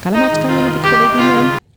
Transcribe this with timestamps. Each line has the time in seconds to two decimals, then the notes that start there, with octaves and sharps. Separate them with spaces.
0.15 G#3 D#4
0.32 D#3
0.49 F1 F4
0.66 D#3
0.84 G1 G4
1.01 F2
1.18 C#3 F4
1.35 C#3